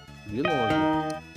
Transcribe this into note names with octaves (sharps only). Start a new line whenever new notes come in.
D#5 G5
D#3 D#4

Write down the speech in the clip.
De longe.